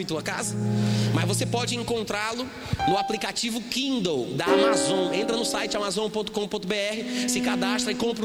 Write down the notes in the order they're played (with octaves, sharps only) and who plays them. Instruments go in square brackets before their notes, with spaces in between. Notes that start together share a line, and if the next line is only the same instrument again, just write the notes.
[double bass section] A#2 F3 G#3
[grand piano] G5
[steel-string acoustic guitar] C#4 D#4 G4
[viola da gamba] B3